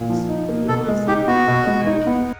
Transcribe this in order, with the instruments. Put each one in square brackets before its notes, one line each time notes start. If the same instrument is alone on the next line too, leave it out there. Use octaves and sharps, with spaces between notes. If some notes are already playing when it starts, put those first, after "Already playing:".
Already playing: [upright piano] A#2
F3
D#4
A#3
[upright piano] B2 [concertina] A4
[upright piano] G#3
[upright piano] D#4 [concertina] G4
[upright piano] B3 [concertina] F#4
[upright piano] B2
G#3
D#4
B3